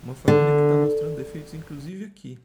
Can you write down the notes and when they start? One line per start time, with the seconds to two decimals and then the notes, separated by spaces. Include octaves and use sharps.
0.28 D3